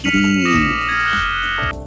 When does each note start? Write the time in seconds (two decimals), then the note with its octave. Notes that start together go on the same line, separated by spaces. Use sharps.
0.04 F6 B6 C#7 D#7 F7 F#7
0.45 D6 D#6 A#6 E7 F#7
0.88 F6 G#6 E7
1.04 F6 F#6 F#7 G7